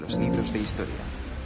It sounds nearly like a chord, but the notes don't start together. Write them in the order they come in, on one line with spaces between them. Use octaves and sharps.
A#2 F3 C#3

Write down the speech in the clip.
los libros de historia.